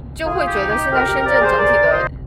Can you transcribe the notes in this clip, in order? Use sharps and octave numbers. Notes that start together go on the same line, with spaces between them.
F2 F4 G#4
D#4 G4
C3 F3
D#4 G4
F2 G4 A#4
G4 A#4
C3 F3 A#4 D5
A#4
G#4 C5
G2 A#4 D5
F3 C5 D#5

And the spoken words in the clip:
就会觉得现在深圳整体的。